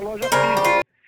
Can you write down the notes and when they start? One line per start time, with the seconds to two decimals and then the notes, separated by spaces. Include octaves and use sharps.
0.22 C5
0.32 C#3 G3 C4 A#4
0.57 G4
0.65 F4